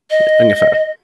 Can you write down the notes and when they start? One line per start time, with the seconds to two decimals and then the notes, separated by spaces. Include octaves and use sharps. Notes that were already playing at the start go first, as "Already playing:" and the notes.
0.11 D#5